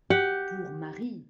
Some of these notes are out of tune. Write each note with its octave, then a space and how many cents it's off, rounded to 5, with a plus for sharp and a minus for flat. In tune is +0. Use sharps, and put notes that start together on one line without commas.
G4 +0 F#5 +10